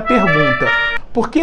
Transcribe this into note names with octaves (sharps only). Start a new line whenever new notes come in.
E5
D5
A#4